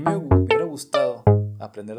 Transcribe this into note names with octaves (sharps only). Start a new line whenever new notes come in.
E3
F#2
A4
D5
G#2